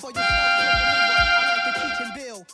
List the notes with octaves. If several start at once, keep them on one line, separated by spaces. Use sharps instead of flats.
F5 G5